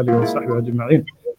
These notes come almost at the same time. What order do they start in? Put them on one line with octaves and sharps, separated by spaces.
F4 A#3 G#3 E4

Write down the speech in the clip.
آله وصحبه أجمعين